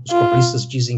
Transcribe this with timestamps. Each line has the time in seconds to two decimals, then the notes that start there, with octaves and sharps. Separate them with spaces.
0.11 F4